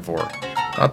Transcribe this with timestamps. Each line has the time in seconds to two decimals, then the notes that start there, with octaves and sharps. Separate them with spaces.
0.17 D5 G#5
0.30 G#5 C#6
0.42 C#4 F#4 G#4 C5
0.55 A4 F#5 A#5 F6
0.73 F#4 D#6